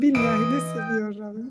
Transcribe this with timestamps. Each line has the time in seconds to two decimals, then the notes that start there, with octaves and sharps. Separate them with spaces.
0.15 E3 D#5 D7
0.78 G5